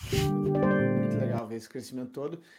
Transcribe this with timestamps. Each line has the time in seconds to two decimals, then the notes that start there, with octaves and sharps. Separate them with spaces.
0.12 D3 G4
0.29 G3 A#3
0.46 D3 G4
0.55 D5
0.63 G3 A#3 C5
0.71 D5
0.80 A#2
0.97 A3
1.14 A#2